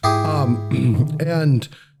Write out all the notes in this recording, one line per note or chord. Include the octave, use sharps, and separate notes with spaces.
G#2 E4 G4 G#4
B2 D3 D#3